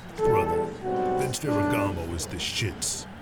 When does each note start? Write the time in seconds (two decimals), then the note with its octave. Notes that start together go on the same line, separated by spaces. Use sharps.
0.18 E2 B2 G3 A4
0.82 B1 B2 G3 C4 F#4
1.45 B1 A2 G3 D4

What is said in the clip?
Brother, Vince Ferragamo is the shits.